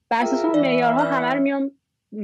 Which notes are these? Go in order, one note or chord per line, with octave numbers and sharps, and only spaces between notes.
F4 G#4 A#4 E5 G5
E3 D5
D5 F6